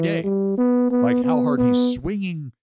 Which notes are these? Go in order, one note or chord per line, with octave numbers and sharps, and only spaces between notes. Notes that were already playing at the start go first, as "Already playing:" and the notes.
Already playing: E3
G3
B3
B3
B3
B3